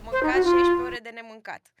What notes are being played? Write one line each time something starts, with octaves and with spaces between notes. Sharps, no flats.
C5
D#4
F#4
F4